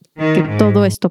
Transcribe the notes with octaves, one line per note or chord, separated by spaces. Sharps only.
D#3
G#2